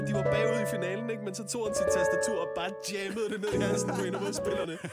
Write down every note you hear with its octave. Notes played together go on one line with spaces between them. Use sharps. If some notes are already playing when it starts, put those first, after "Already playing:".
Already playing: C#3 G#3 D4 C#5
E5
B4 D5
C#5
D5
A4 C#5
B2 F#3 A3 D4 G#4 B4
C#5
G#4 B4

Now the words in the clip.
de var bagud i finalen, ikke? men så tog han sit tastatur og bare jammede det ned i halsen på en af modspillerne.